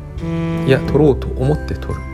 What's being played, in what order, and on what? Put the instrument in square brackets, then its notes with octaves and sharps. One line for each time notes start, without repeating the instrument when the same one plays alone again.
[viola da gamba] E3